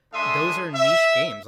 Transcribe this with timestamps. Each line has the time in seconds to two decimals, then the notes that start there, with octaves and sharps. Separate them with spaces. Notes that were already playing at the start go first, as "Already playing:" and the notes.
0.14 G#3 D4 A4 E5 C6 D#6
0.75 E5